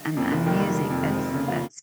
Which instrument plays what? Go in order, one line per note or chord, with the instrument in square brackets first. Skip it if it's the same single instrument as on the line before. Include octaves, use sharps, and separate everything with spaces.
[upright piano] F2 [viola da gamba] A#3 C#4
[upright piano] F1
[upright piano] D#3 [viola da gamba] G3 A#3
[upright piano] F1
F1
F2
[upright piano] F1 [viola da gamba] G#3 C4
[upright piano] F1
[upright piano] C#3 [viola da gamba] A#3 C#4
[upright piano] F4